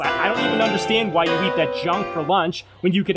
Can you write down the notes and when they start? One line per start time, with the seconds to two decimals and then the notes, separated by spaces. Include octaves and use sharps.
0.04 C4 E4 F4 G4 B4
0.34 A2 D3 F3 C5 F#5 G5
0.61 A4 F5 G5
1.26 B3 C4 B4 C#5 D#5
1.93 F4 G4